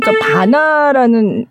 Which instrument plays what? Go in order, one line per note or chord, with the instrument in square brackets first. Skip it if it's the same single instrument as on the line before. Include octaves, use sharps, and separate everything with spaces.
[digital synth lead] A4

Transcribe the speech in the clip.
그러니까 바나라는